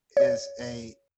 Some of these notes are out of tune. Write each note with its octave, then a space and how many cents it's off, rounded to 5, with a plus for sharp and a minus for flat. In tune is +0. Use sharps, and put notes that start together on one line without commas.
C#5 +5